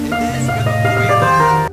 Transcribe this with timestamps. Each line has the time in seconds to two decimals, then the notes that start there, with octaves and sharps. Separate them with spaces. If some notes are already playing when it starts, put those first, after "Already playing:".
Already playing: A#3 D4
0.12 A#3 F5
0.29 C3
0.48 A2 F5
0.66 A2 D#5
0.85 G4 F5
0.97 F5
1.04 F3
1.09 D5
1.21 D#3 C5
1.40 D#3 A#4